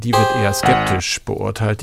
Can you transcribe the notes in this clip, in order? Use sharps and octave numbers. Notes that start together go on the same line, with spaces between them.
G4 G#4 C5
G#1 F#5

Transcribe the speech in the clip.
Die wird eher skeptisch beurteilt.